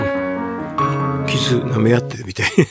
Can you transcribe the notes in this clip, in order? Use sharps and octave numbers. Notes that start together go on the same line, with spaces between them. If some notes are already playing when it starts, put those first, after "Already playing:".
Already playing: C#4
F#2
A#3
D#3
C#3 C#6
F2
G#3
C#3
B3
C#3